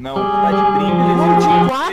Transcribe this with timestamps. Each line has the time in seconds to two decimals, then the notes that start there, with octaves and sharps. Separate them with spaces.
0.16 G3 G#4
0.52 G3
0.88 F3 G#4
1.50 F3